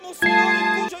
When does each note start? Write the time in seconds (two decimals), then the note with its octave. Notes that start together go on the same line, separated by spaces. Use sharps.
0.22 G3 A3 F4 A5 D#6 G#6 C7